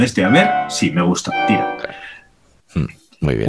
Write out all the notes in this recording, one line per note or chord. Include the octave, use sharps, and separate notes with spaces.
D3 F3 A3 C4 F#5
D#3 F#3 B3 D4 G5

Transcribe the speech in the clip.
Este. A ver, sí, me gusta. Tira. Muy bien.